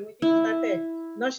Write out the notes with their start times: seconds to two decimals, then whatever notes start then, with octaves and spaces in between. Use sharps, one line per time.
0.22 E4